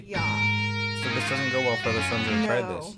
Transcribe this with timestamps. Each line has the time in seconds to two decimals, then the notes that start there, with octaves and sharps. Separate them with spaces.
0.15 G#2 A#4
1.02 C#4
1.12 D#4
1.20 F4
1.28 F#4
1.84 F#2 F4
1.98 C#4
2.12 B3
2.26 A#3